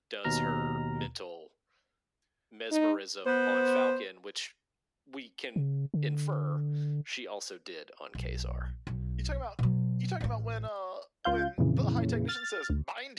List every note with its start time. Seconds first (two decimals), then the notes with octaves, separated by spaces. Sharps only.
0.24 D#2 B2 A#5 F6
2.71 D#4
3.26 B3 C5
5.56 C#3
5.94 D3
8.15 B1
8.87 B1
9.59 B2 F#3
10.21 A1 F4
11.24 C#2 F4 F5 G6
11.58 F2 A#2 C#3 E3
12.29 F6 A6
12.70 D2